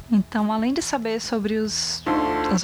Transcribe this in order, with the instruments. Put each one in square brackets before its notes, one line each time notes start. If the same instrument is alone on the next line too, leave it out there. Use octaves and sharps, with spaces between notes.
[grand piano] D2 [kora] D3 F3 [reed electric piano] D#4 [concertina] A4 C6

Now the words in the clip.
Então, além de saber sobre os, as